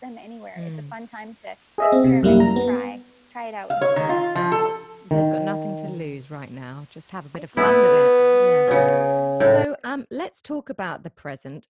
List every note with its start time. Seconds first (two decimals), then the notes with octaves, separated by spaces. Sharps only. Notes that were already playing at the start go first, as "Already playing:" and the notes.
1.78 G#4 D#5 E5
1.92 C4
2.04 C3
2.23 F#2 G3 A#3 E4
2.40 A#5
2.56 B3
3.70 F5
3.81 C#5
3.96 D#3
4.09 F4
4.35 F3
4.52 A4
5.11 D#3
7.57 B3 E4
8.67 C#3 C#4
9.40 A2